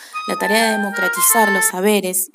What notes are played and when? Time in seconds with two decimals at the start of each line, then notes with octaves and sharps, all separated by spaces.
0.14 D#6
0.40 A5
0.60 G5
0.93 A#4
1.16 C6
1.30 A4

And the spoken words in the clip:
La tarea de democratizar los saberes